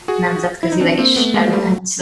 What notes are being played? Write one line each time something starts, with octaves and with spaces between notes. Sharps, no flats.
F#4 G#4
E4
D#4
C4 D4
A#3 C4
A3 B3
G#3 A#3
G3 A3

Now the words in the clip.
nemzetközileg is el, hát